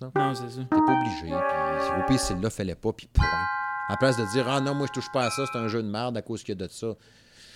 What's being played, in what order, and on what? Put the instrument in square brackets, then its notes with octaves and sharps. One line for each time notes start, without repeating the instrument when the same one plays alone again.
[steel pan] G4
D#4
G5
[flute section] C#4 G4 D5 G#5
[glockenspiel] G#5 C6 F6 G6 B6
E6 D7 D#7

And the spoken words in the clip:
Là. Non, c'est ça. T'es pas obligé, puis au pire, c'est là, fallait pas, puis point. À la place de dire, ah non, moi je touche pas à ça, c'est un jeu de merde à cause qu'il y a de ça.